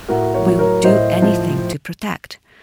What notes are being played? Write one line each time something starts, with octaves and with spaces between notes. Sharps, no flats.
A2 F#4 A#4
A#4 C#5
F#3
A#4 C#5
A2 C5 D#5
F3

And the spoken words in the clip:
will do anything to protect.